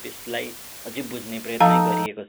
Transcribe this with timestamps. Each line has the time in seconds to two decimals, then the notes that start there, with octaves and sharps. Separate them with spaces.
1.60 F3 D#4 A4 F5 A#5